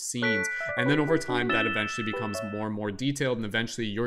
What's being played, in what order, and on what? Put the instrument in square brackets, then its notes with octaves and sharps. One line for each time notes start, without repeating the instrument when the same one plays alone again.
[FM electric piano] A4 C#5 [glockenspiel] F#6 B6 D7
[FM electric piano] E5
D5
C#5
G4 B4
E4 G4
D4 F#4
F#4
[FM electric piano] C#4 E4 [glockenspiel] E6 A6 E7 G7
[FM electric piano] G4 B4
C#5 E5